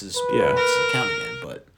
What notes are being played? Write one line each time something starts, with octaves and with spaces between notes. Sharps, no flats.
B4
A#4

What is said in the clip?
his Yeah. unlocks his account again. But